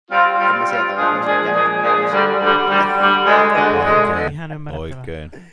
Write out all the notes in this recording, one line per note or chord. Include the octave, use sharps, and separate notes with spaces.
G3 C4 F4
G3 C4 F4
G3 C4 F4
A#2 F3 G#3 D4 G#4
A#2 F3 G#3 D4 G#4
A#2 F3 G#3 D4 G#4
A#2 F3 G#3 D4 G#4
D2 D3 G3
D2 D3 G3
D2 D3 G3
D2 D3 G3
D2 D3 G#3
D2 D3 G#3
D2 D3 G#3
D3